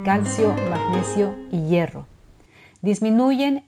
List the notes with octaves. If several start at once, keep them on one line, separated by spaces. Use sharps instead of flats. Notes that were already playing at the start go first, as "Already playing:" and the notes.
Already playing: G3
G#2
C4
G#2 D4
C5
G#2
A#4
C4 G#4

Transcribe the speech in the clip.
calcio, magnesio y hierro. Disminuyen